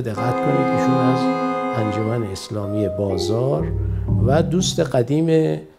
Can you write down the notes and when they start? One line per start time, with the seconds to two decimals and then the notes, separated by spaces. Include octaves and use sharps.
0.16 E3 B3 C4 G#4 C5
2.63 D#5
3.09 F4 G4 G#4
3.59 B1 G2 E3
4.08 A1 G#2 D3 E3 F#3
4.60 C3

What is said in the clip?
دقت کنید ایشون از انجمن اسلامی بازار و دوست قدیم